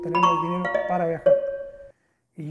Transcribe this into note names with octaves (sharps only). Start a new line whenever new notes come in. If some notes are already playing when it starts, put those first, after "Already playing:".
Already playing: F4
B5
A#5 C#6
F5
D#5
C#5